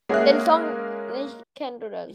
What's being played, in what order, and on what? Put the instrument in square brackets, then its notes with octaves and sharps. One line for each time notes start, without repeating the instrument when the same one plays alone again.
[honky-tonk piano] G#3 C#4 G#4 [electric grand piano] A#3 A#4 F#6 [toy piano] E5 F#5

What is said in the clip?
den Song nicht kennt oder so.